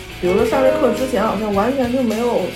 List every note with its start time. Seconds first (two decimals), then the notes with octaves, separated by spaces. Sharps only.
0.25 F#4 G4 A4
0.51 G#3 B3 D#4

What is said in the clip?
比如说上这课之前，好像完全就没有